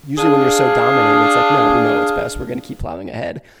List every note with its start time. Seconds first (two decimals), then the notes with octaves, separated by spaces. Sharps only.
0.18 D4 G#4 F5